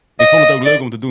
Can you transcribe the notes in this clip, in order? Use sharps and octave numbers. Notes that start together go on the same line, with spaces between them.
D#5
D5